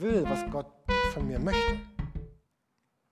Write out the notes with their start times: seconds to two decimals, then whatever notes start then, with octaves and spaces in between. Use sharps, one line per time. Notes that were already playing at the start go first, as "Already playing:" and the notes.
0.10 G3
0.25 G#3 F4
0.47 A3
0.88 G3 B4
1.04 G3
1.20 G#3
1.36 G#3
1.52 A3 A#4
1.67 G#3
1.99 C#3
2.15 D3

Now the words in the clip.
will, was Gott von mir möchte.